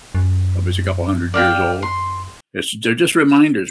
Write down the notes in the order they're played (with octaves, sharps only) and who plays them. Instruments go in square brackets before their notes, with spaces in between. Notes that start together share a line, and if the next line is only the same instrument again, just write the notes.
[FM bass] F#2
[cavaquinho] D5 F5 G5
C6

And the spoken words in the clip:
was a couple hundred years old. It's, they're just reminders.